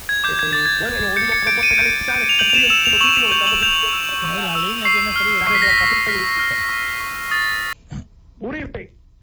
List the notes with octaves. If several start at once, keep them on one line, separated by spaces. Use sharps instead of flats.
G#6
D6 G6
G#6
D6 A6
G#6
G6
G6 C#7
C#7
G6 D7
D#7
G6
G6
F7
G6 F#7
F7
E7
E6 E7
F7
C#6 F#7
F7
G6 F7
F#7
G6 F7
E6
C#6
E6
C#6 C7
F6
C#6 C7
B6
A#6
B6
F6
F6 B6
F6
C#6
C#6
D#6 A6